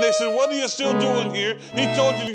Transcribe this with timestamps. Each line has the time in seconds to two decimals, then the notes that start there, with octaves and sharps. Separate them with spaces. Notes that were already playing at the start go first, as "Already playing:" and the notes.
Already playing: D#5
0.81 C#3 G#3 B3 D#4
1.71 B2 A3 D#4 E5